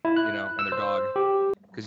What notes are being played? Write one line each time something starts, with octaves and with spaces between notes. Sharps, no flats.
E4
F#6
E6
C5
G4